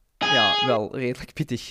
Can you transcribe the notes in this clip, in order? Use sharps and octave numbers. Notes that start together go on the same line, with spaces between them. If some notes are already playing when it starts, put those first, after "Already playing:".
G#4